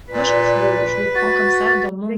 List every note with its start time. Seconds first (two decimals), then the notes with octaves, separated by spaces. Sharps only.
0.11 A#2 B4 D5
1.16 F#4 A6